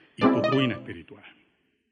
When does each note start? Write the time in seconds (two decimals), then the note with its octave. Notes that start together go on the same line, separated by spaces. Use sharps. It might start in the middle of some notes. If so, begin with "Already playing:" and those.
0.21 B2 G#3 C4 E4 D5
0.44 D#5
0.52 D5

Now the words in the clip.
y tu ruina espiritual.